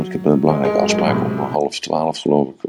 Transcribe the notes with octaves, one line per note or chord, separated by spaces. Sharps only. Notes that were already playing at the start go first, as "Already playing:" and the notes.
Already playing: F#3
G#3
G#3
F#3
G#3
F#3
A2
C3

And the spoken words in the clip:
Ik heb een belangrijke afspraak om half twaalf, geloof ik.